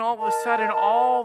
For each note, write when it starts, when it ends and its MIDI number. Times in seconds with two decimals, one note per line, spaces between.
0.19 1.17 70
0.19 1.17 75
0.19 1.17 81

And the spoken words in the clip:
all of a sudden, all